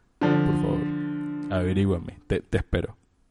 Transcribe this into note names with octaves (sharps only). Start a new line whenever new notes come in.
D3 F3 D4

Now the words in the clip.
Por favor, averíguame. Te, te espero.